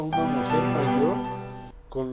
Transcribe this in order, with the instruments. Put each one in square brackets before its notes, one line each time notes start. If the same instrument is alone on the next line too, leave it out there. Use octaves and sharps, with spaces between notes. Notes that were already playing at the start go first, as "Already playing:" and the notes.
[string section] B2 G3 B3 [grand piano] G5
[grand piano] A5
G5
A5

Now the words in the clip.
a una mujer mayor con